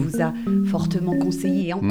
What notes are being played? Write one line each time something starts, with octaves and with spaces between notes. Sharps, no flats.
A#3
G3
E3
C#4
C#4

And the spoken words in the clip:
vous a fortement conseillé et hmm.